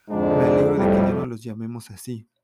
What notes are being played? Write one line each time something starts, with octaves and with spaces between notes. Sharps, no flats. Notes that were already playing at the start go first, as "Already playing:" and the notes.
F2 G#2 D3 G#3 D4
F2 A2 G3